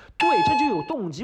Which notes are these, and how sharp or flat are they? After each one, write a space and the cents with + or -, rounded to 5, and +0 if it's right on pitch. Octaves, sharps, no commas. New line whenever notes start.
A5 -45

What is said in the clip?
对，这就有动机。